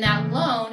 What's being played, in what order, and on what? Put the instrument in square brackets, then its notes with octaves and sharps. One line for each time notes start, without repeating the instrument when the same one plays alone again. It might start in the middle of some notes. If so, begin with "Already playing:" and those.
[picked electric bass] C#3 E3 A#3